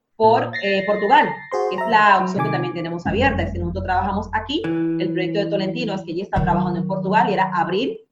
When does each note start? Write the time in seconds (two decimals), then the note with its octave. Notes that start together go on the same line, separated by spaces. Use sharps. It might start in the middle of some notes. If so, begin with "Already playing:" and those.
0.24 A#2
0.53 A6 A#6 C7
1.51 F#4 G#4 C5 C6
1.78 E5 A#5
2.20 F#3
2.37 C3 D#3 G#5 D6
3.05 F#1 F2 G#3 C#4
4.64 E3
6.36 D#3 F#3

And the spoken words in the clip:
por eh, Portugal, que es la opción que también tenemos abierta. Si nosotros trabajamos aquí, el proyecto de Tolentino es que ya está trabajando en Portugal y era abrir.